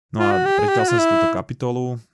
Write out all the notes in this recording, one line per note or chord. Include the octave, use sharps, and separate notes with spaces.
F4
F#4
G4
G#4
G4
F#4
F4
E4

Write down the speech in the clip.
No a prečítal som si túto kapitolu